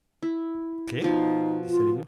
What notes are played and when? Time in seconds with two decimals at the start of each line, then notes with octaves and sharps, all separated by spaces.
0.23 E4
1.02 B2 F3 D#4 F5
1.70 F4